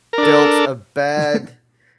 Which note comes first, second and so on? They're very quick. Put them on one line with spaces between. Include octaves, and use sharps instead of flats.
A#4 D4 A4